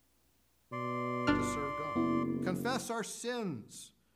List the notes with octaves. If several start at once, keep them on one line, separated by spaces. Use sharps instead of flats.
B2 D5 C6
G1 D4 F6
F#1 B3 E4